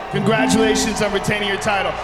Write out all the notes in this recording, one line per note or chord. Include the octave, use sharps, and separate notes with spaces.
D3
C3
D3
C4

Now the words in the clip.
Congratulations on retaining your title.